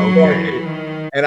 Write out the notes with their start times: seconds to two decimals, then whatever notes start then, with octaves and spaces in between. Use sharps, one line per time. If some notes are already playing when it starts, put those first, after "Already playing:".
Already playing: F#3
0.30 E3
0.65 D#3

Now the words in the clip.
okay. And